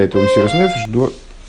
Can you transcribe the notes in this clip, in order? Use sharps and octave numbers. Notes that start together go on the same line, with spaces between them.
C5
F5